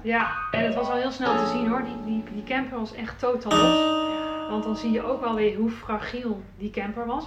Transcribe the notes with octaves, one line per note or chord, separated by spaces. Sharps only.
C#6 D#6 F#6 G6
B4 C#5 D#5 E5
D#5 F#5 G5 B5 C#6
A#1 C#4 G#4 A4 G#5
D4 D#4